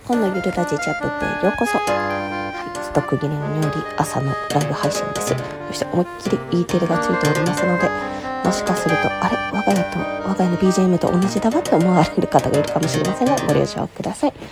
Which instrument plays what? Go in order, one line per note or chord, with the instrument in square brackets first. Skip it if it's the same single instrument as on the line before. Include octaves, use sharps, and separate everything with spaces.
[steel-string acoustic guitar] G#2 [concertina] D4
[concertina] F5
D4
F5
D4
G#5
G#5
G#4
[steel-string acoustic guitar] G2 [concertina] F4
[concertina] G5
F4
F4
[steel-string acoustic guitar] G2 [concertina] D4
[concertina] D5
D4
G#3
[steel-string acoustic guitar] G2 [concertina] G#4
[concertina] D#5
D#5
G#4
[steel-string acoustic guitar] G#2 [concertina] G#4
[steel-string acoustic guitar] A#2
[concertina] G#3
[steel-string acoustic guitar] G2
[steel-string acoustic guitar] F2 [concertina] G#4
[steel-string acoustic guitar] G#2 [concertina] G#3
[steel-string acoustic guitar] C3
[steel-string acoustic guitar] D3 [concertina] F4
[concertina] F4
C4
F4
[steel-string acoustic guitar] C3 [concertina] A#3
[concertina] A#3
[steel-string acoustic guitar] D#3 [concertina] A#3
[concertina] D4
C5
[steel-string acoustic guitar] D#3
[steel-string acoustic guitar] F3 [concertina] D4
[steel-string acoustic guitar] D3
[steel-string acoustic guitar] G2 [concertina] C5
[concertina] G#4
C4
C4
[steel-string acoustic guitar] F2 [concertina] G#3
[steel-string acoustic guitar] G2
[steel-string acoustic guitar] F2 [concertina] G#4
[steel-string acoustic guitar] F2
[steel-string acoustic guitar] G2 [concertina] G5
[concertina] D5
G5
G5
[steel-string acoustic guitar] F2
[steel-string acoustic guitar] G2 [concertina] G5
[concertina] D#4
A#4
D#4
G4
D#4
[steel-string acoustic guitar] G#2 [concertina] G4
[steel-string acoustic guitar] A#2
[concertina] D#4
[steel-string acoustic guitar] G#2
[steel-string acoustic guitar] G2 [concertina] D#4
[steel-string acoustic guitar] F2
[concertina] F5
[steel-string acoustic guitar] G2
[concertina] D#4
D#4
[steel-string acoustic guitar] F2 [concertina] D#4
[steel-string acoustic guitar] G2
[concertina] A#4
[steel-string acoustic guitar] G#2
[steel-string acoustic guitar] C3 [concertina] D#4
[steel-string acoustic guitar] D#3
[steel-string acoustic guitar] D#3 [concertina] C4
[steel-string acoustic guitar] D3 [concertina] D5
[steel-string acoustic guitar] D#3
[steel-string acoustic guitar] D3 [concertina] G#3